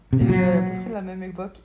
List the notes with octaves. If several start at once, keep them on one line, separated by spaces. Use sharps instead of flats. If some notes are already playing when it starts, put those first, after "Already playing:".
C3
A#2
F#3